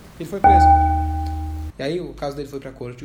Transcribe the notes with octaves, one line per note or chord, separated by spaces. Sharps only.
D#2